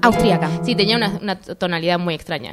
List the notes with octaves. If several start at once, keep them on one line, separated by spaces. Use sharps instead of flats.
E3 F3 G#4 F5